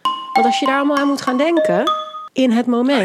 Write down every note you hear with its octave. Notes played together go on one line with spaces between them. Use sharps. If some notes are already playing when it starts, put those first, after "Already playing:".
C6
G5
C6
C#6
C#6
D#5
D#6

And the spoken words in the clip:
Want als je daar allemaal aan moet gaan denken in het Ja, moment.